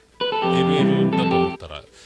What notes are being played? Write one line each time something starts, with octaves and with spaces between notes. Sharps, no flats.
B4
A4
F2 G4
C3 E3 G3
F2 A4
A4
G4